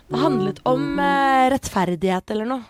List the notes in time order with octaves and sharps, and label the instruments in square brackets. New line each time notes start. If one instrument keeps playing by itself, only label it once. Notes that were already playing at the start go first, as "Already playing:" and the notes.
[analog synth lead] D3 [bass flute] F#4
[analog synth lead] D3 [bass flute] E4
[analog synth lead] F#3